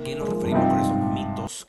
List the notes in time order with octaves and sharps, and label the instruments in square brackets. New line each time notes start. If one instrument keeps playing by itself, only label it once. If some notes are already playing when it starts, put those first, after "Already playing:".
Already playing: [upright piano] C3 D#3 [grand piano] A#3
[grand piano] G#3
F3
G2
[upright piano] C3 F3 C4 D#4
[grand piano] G#2